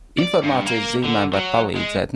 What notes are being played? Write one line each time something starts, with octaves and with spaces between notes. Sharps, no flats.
D5
G2
A#3
D3
F#3
G#3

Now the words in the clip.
informācijas zīmēm var palīdzēt.